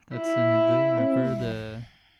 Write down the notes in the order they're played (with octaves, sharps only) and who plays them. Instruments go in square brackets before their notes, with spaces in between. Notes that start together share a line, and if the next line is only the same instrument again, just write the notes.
[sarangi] E4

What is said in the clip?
As-tu une idée un peu de.